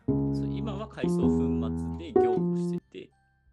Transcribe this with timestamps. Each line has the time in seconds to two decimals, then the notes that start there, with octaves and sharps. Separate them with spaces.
0.08 C#2
1.03 F3
1.22 E2
2.16 F#4
2.37 F3